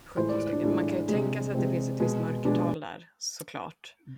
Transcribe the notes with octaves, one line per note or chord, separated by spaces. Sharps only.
A2 E3 G#3 C5
D5
D4
A2 E3 G#3 D4
C3 G#3
C3 G#3 C4
B2 G#3
B2 G#3 D4